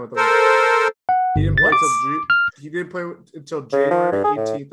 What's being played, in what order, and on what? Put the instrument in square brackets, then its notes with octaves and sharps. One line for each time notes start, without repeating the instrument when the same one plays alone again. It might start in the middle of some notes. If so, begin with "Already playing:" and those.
[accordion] A4 A#4 C5
[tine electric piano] F#5
G1
A6
D6
F6
[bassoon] C#3
F3
G2
G#4
A2